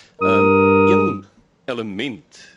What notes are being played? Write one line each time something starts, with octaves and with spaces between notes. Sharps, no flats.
G2 A#4 D#6